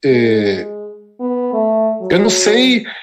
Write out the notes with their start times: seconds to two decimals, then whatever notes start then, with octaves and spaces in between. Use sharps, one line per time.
0.12 G#3
1.20 B3
1.53 A3
2.01 F#3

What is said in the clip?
é, eu não sei,